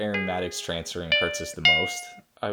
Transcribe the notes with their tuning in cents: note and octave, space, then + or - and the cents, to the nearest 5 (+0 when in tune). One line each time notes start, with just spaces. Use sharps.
G#4 -25
D5 +0
F5 +35